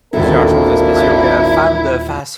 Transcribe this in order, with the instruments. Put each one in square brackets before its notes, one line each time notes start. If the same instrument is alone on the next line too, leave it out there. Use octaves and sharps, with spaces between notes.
[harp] D#1 A4 [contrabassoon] G#1 [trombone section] A#3 D4 A#4 [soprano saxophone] E4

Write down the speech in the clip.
plusieurs choses de Fait spéciaux. que, fan de Fast